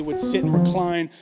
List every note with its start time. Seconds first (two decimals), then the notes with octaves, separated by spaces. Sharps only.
0.12 F#4
0.23 B3
0.33 C4
0.43 D#3
0.53 F3